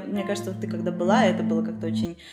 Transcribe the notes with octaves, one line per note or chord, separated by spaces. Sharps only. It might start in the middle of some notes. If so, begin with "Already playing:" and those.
A2 F3 F4
A3
A2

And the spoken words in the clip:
Мне кажется, вот ты когда была, это было как-то очень